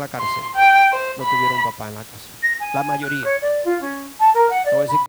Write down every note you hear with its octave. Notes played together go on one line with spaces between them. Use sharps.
C6
G5
C5
B5
A#6
G#5
F#6
C#5
D5
F4
C#4
A5
A#4
F#5
D5
B5